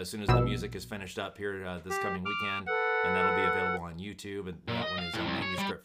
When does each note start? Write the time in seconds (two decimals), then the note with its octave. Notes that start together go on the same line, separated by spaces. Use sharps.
0.28 A#1 B2 E6
1.90 G4
2.25 D6 F6
2.67 A4 B4 F#5 E6
4.68 A#2
4.82 D#5
4.99 F5
5.14 A2
5.27 C2
5.42 C#5
5.58 G3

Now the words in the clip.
as soon as the music is finished up here uh, this coming weekend and that'll be available on youtube and that one is a manuscript